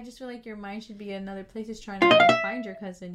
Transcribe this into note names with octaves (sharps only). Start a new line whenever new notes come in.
F4
D#5
F5
E5